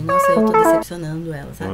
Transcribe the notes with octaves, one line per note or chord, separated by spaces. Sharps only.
C#5
C#5
A3
A4
E4